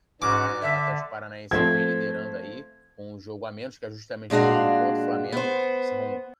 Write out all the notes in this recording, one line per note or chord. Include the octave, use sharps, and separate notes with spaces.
G#2 C#4 F#4 D6
D3 E5
F3 A3 C4 G#6
A#2 G#3 D4 F#4 F5
B3 C5